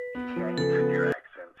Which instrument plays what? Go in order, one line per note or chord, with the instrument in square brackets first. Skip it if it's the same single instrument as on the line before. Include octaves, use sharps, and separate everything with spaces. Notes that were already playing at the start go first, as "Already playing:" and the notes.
Already playing: [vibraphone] B4
[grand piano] B3
F3
[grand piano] C#3 [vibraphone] A4
[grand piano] B3